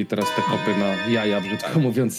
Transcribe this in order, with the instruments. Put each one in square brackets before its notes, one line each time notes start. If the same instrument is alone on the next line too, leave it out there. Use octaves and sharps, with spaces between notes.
[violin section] D#4 A6 [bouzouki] B4